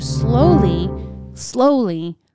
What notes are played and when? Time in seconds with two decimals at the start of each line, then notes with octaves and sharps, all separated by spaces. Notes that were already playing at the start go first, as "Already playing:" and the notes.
Already playing: D2 C3
0.40 G3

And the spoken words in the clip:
slowly, slowly